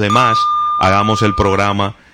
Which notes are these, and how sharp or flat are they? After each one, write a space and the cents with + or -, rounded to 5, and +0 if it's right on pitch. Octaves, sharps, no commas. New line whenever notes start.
D6 +40